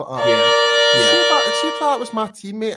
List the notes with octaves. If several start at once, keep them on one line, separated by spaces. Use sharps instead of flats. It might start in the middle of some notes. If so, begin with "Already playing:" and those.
A#4 D5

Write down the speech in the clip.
like that. Yeah. Yeah. See if I, see if that was my teammate